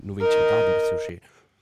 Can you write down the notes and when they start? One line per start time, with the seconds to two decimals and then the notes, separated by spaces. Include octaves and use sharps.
0.21 A#4 D#5